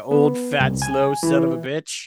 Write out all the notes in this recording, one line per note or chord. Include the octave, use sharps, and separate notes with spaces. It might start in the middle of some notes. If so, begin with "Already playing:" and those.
B3
C2
G#5
E3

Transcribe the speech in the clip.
old fat slow son of a bitch.